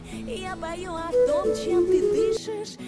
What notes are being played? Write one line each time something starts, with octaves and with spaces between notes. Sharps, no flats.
B4
D5
A4
F4
F#4
G#4
A4